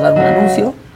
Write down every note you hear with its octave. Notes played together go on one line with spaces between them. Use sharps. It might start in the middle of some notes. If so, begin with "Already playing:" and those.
Already playing: D#5
C#3 F#3